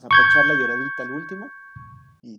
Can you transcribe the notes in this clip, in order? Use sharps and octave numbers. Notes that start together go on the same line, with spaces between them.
C#6 G6 G#6